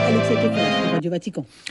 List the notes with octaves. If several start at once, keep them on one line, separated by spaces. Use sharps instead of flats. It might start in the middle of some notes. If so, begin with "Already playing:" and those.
Already playing: A2 E3 G3 C4 D5 E5
C#3 E3 G#3 C4 D#5 F5